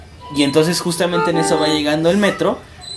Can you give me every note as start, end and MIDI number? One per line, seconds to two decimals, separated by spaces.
0.21 0.98 83
1.13 1.25 69
1.13 1.25 81
1.13 1.25 87
1.13 1.25 89
1.32 1.75 62
1.32 1.75 67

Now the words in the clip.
Y entonces justamente en eso va llegando el metro.